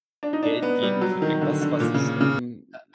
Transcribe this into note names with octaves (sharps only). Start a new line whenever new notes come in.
D4
D#4
D4
D4
B3
G3
F#3
D#3
D3
D3
A#2
C#3
C#3